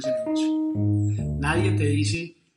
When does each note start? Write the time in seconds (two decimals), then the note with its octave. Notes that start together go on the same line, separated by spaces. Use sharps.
0.04 D#5
0.26 D#4
0.75 G#2
1.18 D2
1.54 G#2